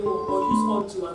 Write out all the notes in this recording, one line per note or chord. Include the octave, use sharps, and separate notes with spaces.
A4 C6
D4 B5
B5
A3 C6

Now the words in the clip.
home or use audio